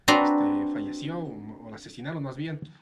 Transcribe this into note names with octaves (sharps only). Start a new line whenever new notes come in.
C4 D4 F#4 B4 A#5 C6